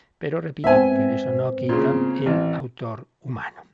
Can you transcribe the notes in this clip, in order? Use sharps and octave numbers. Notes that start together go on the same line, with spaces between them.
G#2 B3 C4 E5 G#5
A#2 C#3
A1